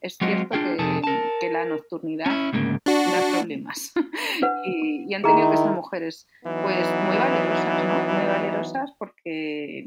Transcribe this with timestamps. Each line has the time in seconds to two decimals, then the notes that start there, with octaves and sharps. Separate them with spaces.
0.21 F#3 G#3 C4 F4 F#4 D#5
0.53 D4 F4 G#4 G5
0.79 F2 C3 G#4 A4
1.04 A#4 A5
2.26 C#4 E4
2.53 D2 G#2 C#3 A#3
2.86 D4 F#4
4.42 D4 B4 F#5
5.24 D#3 E4 G#4 A#5
6.44 E3 F#3 B3 D#4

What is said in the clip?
es cierto que, la nocturnidad da problemas y, han tenido que ser mujeres pues muy valerosas, ¿no? Muy valerosas porque